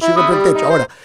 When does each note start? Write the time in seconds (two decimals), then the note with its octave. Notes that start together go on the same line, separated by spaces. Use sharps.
0.03 E4
0.17 E5 B5 D#6
0.31 G3
0.54 D#4
0.70 C5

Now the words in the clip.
sí rompió el techo. Ahora,